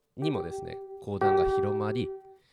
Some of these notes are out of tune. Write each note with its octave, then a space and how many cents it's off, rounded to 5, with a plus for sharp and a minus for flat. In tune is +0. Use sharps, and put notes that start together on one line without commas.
G4 -15
G4 -30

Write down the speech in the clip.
にもですね講談が広まり